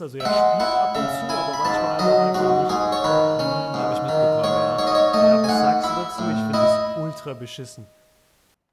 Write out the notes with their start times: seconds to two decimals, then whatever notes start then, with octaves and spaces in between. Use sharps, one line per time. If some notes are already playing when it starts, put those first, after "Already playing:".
0.20 E5
0.25 G#3 F#5
0.60 E4 F#5
0.95 C#3 E5
1.29 E4 G#5
1.54 B5
1.65 G#2 A5
1.99 F#3 D#5
2.34 G#2 F#4
2.69 G#2 G#4
2.92 C#5
3.04 D#3 B4
3.39 C#4
3.74 G#2
4.09 D#3
4.44 G#2 C#5
4.78 G#2 C#5
4.87 D#5
4.95 C#5
5.13 A3 D#5
5.44 G#5
5.49 G#2 F#5
5.84 E4 E5
6.18 A2
6.54 E4 D#5